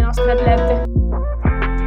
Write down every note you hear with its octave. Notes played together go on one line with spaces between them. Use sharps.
B3 B4
C3
E4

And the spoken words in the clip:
nostre atlete?